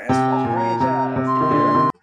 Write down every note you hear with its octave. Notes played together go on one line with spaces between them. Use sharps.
C3 G5
A#5
G#5
A#2
A#5
C3 A#5
C3
C6
D#3
A#2 D3
C3 D#3